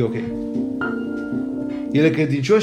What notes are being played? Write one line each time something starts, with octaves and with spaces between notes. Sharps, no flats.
A#3
D4
C3
A#3 F6
D4
C3
D4
A#3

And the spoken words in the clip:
ok. El e credincios